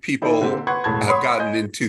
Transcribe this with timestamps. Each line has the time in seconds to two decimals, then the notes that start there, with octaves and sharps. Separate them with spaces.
0.22 D#3 D#4 E4 A4 C5 D5
0.40 A#2 D3 A#3 C4 G4
0.67 B4 F#5 C6 C#6 F#6 G#6
0.84 E1 A2 A5 B5 G#6
1.08 C#5 F#5 B5 C6 D#6
1.39 D#5 G#5 G6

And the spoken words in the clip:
people have gotten into